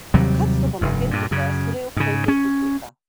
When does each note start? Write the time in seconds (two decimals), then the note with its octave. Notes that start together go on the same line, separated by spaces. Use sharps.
0.14 D#2 C3 F#3 G3
0.81 F1 G2
1.11 G2 A#2
1.31 F#2 C#3
1.97 G#2 C#3
2.28 C#4